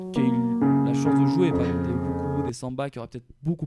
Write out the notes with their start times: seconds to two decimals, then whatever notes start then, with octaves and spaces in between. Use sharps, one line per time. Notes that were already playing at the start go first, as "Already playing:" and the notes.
Already playing: F#3
0.16 A#3
0.61 C#3
1.06 C#3
1.51 F2